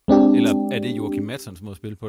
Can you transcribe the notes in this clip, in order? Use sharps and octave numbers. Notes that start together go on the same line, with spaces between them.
G#3 C4 D4 G4